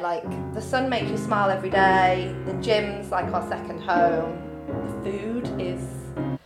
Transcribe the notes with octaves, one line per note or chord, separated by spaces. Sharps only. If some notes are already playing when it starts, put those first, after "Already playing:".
F2 C#3 F#3
C3 D#3 G#3
C2 C3 F#3
C#2 C#3 F#3
F#2 F3 G#3
D#2 D#3 A#3 C#4
C2 A#2 G#3 C#4
C#2 C3 F3 G#3 C#4
C#3 F3 C4 D#4